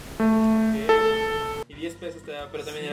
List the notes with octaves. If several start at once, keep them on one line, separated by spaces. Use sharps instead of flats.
A3
A4